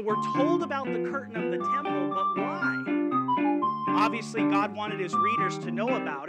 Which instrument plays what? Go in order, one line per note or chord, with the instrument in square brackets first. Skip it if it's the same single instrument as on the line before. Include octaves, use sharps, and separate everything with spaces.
[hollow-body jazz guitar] D2 [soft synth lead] C6
[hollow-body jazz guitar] D3 F3
G#2
F3 B3
G#2
F3 B3
[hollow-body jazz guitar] G2 [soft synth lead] D6
[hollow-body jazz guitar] D3 G3 D4 G4
[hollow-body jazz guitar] G2 [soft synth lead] D6
[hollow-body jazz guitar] D3 G3 D4 G4
[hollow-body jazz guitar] C3 [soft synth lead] F6
[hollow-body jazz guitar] G3 D4 F4
[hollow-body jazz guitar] C3 [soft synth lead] D#6
[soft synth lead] B5
[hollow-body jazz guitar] G3 D4 F4
[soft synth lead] G#5
[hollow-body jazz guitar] D2 [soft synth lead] C6
[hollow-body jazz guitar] D3 G3 D4
D2
D3 G3 D4
G#2
D#3 G3
[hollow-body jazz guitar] G#2 [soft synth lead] D6
[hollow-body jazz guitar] D#3 G3
D#2
D#3 G3 C4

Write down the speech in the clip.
we're told about the curtain of the temple, but why? Obviously, God wanted his readers to know about